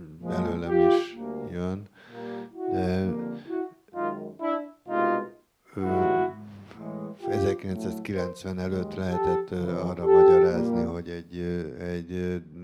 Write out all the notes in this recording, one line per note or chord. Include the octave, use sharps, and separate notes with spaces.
A#2 F3 G#3
F4 G4
D2 D3 G3 A#3
A#2 G3 A#3
E4 F#4
F2 D3 G3 A#3
E4 F#4
F#2 D#3 G#3 D#4 F4
D4 E4
C2 B2 G#3 D#4 F4
G#2 D#3 G3 E4 F#4
A2 E3 G#3
F4 G4
A2 F#3 A3
A#4 C5
D#2 D#3 G#3
G4 A4
F2 C#3 E3
G4 A4
A#2 G3 A#3